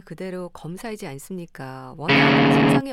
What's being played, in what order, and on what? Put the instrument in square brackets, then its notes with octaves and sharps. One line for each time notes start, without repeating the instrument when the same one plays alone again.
[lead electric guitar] D#2 C#3